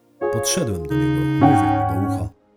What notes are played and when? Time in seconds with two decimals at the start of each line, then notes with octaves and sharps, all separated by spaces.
0.21 F4 G#4 C#5
0.91 C#3 D#4
1.41 G#2 C#4 F#5 G5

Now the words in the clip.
Podszedłem do niego, mówię mu do ucha: